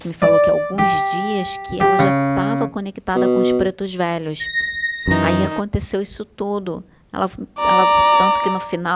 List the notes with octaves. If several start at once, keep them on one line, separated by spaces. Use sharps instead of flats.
D5
G4
G4
C#3
B2
A#6
F#2 D#3 E3 D#4
D5 A#5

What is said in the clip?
me falou que alguns dias que ela já estava conectada com os pretos velhos. Aí aconteceu isso tudo. Ela, ela tanto que no final